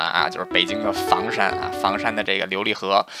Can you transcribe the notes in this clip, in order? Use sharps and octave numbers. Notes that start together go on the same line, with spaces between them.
F#4
E4
D4
E4
F#4
A4
G4
F#4
F#4
D4
D4
D4
D4